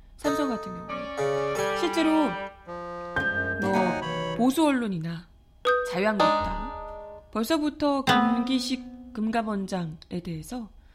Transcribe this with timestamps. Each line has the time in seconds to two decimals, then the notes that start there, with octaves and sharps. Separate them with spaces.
0.24 D#4 A4
0.89 C#4 D5
1.18 C#3
1.55 G3 A4 G#5
2.67 F3
3.16 G2 G#3 G6
3.30 F#2
3.62 G#2 A#3 D4 F#5
3.73 C3 D#3 F#3 A#3 D#4 F#5 G#5
4.02 E3 C#5 B5
5.65 B4 D#6 G6
6.20 G#3 D4 D#4
8.07 B3 C4